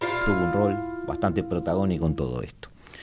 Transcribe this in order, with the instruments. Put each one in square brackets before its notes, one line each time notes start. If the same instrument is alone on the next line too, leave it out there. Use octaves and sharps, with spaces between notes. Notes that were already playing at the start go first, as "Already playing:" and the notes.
[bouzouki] E4 F4 F5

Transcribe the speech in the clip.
tuvo un rol bastante protagónico en todo esto.